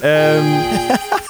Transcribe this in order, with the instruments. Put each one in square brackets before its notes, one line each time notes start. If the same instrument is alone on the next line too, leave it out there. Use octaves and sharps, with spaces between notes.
[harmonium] A#2 [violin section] G#4 G5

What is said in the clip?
Ehm,